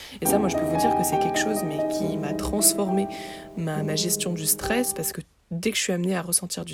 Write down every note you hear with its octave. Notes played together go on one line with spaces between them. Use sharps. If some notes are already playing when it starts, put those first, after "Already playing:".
E2 C#3 E3 G4 G5
D#4 D#5
G#5
G4 G5
G4 G5
D#4 D#5
D#4 D#5
D#4 D#5
G#2 E3 G3
D#4 D#5
E4 E5
G4 G5
G#2 D#3 G3
G4 G5